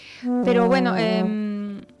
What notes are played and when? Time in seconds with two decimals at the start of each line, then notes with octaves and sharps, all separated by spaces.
0.23 B3
0.43 F#3
0.99 E3
1.06 F#3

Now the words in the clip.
Pero bueno, eh,